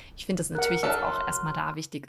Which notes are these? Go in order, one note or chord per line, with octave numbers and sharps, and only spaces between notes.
A#4 F#5 F#6
F#3 A4 E5 F6
C6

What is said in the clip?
Ich finde das natürlich jetzt auch erstmal da wichtig.